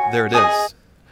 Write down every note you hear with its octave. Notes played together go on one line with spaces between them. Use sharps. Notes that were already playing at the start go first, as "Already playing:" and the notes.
Already playing: F#4 C#5 G#5
G#4 D#5 G#5 D#6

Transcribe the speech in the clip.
There it is.